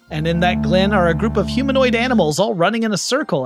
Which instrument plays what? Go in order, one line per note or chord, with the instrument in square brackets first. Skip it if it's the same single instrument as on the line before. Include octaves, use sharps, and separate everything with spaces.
[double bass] D2 A3